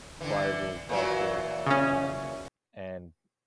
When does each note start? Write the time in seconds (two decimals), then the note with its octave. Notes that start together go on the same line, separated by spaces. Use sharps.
0.21 D3 E3
0.89 A#2 E3 F#3
1.67 C#3 C#4